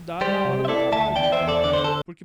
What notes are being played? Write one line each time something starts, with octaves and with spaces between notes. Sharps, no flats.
G3 G4 C5
C3
E5
E4 A4 D5
D2 E5 A5
E2 D5 G5
C5 E5
E2
A4 D5
D3 D5
C5
A4